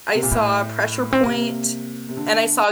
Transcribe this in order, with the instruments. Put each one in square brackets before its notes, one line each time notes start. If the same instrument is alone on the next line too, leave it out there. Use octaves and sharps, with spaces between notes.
[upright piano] C3
A#2
[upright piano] A2 [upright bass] A3
[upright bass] C4
[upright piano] C3 [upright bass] A#3
[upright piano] C3
D3